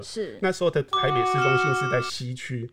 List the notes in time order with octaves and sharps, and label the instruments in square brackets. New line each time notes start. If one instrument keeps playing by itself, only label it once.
[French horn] F#4 [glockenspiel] D6
[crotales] F6 C#7 E7